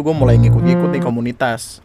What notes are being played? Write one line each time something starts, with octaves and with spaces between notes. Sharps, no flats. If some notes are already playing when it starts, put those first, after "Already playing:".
A#1
F3